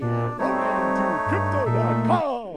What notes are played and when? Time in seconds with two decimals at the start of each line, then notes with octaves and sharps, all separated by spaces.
0.01 A#2 D4 D5
0.39 G3 A3 C4 D#4 C#5
1.26 G2
1.66 A#2 A3 D#4 A4 E5